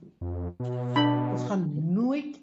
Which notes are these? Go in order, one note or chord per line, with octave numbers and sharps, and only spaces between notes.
F2
B2
D4 B5